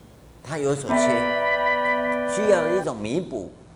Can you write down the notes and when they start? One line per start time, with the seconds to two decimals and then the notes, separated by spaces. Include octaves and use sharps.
0.89 B3 B4 D5 E5 G5 B5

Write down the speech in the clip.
他有所缺，需要一种弥补，